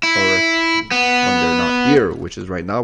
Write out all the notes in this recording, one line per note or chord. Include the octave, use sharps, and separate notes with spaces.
E4
B3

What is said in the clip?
or when they're not here, which is right now.